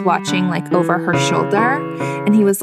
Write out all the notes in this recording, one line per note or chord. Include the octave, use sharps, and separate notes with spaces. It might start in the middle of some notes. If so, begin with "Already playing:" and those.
Already playing: G3
D3
E3
C#3
E3 C#6
C#3